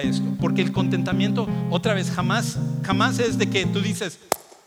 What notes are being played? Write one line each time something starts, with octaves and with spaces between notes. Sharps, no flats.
C#3 G3 C4
C#3 G3 C4
C3 G3 C4
C3 G3 C4
C3 F3 G#3
C3 F3 G#3
C3 D#3 A#3
C3 D#3 A#3
A#2 G3 C4
A#2 G3 C4
A#2 F3 G#3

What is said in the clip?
esto. Porque el contentamiento, otra vez, jamás, jamás es de que tú dices,